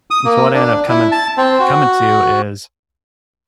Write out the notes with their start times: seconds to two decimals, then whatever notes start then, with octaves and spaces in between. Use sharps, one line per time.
0.11 D#6
0.25 A#3
0.54 D4
0.88 E4
1.12 A5
1.37 C4
1.60 F#4